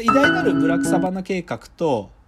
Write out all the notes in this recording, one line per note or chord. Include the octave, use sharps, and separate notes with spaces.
C#3 E6
E3 F#6
C#3
C#3
C#3
E3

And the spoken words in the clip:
偉大なるブラックサバナ計画と、